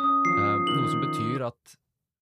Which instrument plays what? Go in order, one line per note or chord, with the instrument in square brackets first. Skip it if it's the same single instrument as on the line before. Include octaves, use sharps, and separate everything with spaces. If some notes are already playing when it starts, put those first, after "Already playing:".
Already playing: [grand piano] C#4 [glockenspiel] D#6
[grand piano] F3 [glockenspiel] C7
[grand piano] D#3 [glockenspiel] F#7